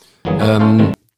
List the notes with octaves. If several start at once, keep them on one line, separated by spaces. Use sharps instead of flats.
G1 E2 F#3 A#3 B3 G#4
A#3 C#5 E5 F#5 G#5
C#4 A4 C5 F5
C3 D#3 G3 A3 C4